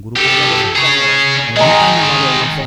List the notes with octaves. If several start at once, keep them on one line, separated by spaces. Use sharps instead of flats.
G4 A4
G#4 C#5
D#3 G#3 D#5 G#5 A#5